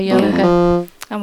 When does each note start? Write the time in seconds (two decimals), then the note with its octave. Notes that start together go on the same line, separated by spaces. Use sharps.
0.11 B2
0.22 G#2
0.32 F2
0.43 F3